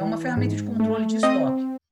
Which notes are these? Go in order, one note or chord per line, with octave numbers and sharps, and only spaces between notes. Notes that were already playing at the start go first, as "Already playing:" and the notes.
Already playing: E3
G#2
A3
C4 D#5 D#6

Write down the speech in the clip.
é uma ferramenta de controle de estoque.